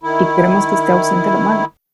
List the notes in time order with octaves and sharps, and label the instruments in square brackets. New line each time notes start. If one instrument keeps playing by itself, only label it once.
[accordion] D#3 E4